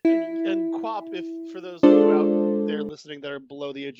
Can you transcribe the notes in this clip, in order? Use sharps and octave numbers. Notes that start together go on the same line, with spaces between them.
E4
G#3 D4 F4 A4 C5 D5